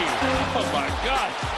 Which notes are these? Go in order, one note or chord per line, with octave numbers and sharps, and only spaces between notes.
A1 F#2 C4 C#4 C5 D#7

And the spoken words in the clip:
Oh my God.